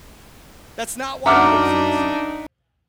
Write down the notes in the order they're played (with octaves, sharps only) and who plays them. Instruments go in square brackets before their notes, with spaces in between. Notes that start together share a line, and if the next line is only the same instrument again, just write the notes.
[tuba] F#2 [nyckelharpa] D4 D#4 [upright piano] E5 F#5 [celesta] A#5 D6 F6